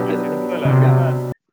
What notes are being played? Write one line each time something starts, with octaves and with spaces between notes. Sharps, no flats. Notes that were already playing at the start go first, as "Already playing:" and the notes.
Already playing: B2 F#3 B3 D4 G4
C#3
C3